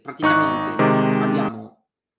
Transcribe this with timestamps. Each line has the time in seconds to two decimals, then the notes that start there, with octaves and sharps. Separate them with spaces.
0.22 G#1 D#4 C#6 F#6
0.79 C3 D#3 G#3 D6